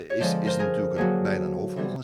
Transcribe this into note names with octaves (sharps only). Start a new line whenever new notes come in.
C#5
D3 F3 G#3 B3 C5 D5
A#4 C5
G#4 A#4
D3 F#3 A#3 F#4 G#4
C3 E3 G3 B3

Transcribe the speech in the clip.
is, is natuurlijk een, bijna een hoofdrol gaan